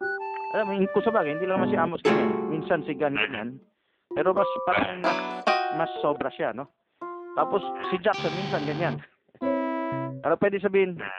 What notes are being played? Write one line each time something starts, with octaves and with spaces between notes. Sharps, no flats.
G4 F#6
A5
D5
G2 B2 G#3
G3 A3 F4 F#4 G#4 A4
F4
C5 B5 D6
F#3 B3 D4 E4
F4 F#4 D#5 G5
F4
C4
G4
F#4
D2 G4
C4 E4 B4 C#5
C3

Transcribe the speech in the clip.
alam mo, kung sa bagay, hindi lang naman si Amos ganyan. Minsan si Gun ganyan. Pero mas, parang mas, mas sobra siya, no? Tapos si Jackson, minsan ganyan. Pero pwede sabihin,